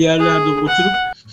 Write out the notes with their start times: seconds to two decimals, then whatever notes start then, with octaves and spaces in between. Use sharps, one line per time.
0.20 G#4
0.68 F#5